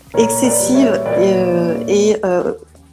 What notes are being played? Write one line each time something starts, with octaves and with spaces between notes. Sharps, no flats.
A#2 A#4 C#5
B4 D5
G3
C#5 E5
A#2 B4 D5
A#2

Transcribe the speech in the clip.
excessive et, euh, et euh,